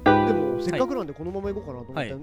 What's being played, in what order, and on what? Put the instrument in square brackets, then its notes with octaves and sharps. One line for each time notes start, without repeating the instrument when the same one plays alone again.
[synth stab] G#2 B4 [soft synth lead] F4 [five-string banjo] G4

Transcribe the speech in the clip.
でもせっかくなんでこのまま行こうかなと思って、はい。